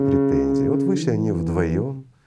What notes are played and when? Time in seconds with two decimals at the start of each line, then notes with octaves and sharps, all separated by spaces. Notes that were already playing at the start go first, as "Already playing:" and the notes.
Already playing: C#3
1.00 E3